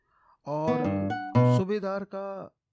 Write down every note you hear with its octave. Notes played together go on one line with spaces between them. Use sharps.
B3
G2
F#5
B2